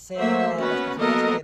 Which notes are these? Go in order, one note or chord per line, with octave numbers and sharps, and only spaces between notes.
F#3 A3 A#3 C5 E5
B3 C#4 F#4 B4
F#3 A#3 B3 A4 A#4 D#5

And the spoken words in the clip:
sea las personas que